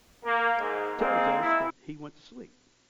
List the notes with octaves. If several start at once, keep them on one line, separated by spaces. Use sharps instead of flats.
A#3
G#2
G#3 A#3 C4
E4